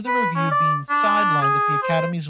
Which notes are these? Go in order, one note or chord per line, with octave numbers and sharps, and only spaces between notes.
B4
C#4
D5
D4
G#4
C5